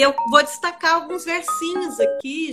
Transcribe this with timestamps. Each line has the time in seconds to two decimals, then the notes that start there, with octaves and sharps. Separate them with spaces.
0.18 A#5
1.10 B4
1.48 D#6
1.75 D4
2.00 C#5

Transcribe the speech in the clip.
eu vou destacar alguns versinhos aqui,